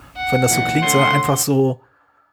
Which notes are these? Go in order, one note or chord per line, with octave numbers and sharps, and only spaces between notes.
F#5
B1 A#2 E3
A2 D3 C6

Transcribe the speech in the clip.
wenn das so klingt, sondern einfach so,